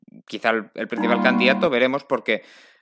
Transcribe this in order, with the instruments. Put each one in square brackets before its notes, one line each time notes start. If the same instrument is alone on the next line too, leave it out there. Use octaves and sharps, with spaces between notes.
[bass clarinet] G3 [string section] A#3 F4 F#4 [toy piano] D#4 A#5